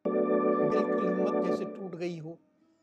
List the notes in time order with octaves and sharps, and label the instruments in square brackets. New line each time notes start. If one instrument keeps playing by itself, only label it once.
[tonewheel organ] F#3 A3 B3 D4 D5